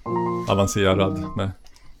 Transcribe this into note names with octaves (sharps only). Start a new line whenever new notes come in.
A#2 F3 C6
A#5
C6
D#6
F#2 D#3 D#6
C6